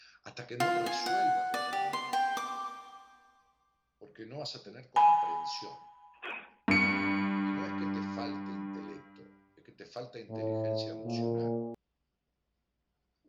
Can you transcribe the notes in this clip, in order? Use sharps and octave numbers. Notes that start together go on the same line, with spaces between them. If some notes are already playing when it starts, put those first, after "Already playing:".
F4
G#5
F#5
D5
G4
C6
G5
D6
G#5 B5
G2 C#7
A2
A#2